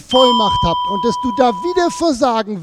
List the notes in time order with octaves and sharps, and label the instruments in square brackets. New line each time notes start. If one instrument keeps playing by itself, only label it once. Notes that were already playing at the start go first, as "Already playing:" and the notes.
[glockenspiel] B5 G7